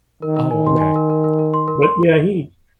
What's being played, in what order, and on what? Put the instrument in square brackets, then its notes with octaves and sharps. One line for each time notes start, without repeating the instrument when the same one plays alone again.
[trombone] D#3 [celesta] A#4
[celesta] A#4
[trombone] D#3 [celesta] G#5
[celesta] C6
G#5
A#4
A#4
A#4
A#4
C6
A#4
C6